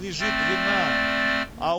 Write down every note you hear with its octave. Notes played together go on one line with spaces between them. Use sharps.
A3 C4 D5 F6